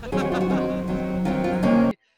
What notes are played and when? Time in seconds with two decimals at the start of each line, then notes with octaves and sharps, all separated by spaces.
0.12 D#3 F#3 C4 G#4
0.22 F#4
0.32 F4
0.41 F#4
0.50 D#3 F#3 C4 D#4
0.88 D#3 F#3 C4
1.25 D#3 F#3 C4 F4
1.44 F4
1.63 C3 D#3 A#3 C#4 D#4